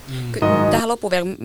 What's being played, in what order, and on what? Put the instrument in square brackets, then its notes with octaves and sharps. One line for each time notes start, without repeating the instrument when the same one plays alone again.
[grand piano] G#2 D#3 F#3 D#5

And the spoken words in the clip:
Mm. Tähän loppuun vielä,